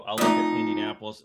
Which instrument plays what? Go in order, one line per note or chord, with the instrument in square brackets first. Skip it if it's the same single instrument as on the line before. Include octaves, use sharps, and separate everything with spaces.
[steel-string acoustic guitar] F2 D#4 [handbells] A3 D5 D#6